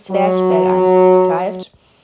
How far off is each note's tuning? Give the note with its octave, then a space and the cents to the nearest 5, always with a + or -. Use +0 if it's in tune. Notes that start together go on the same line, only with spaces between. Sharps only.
F#3 -5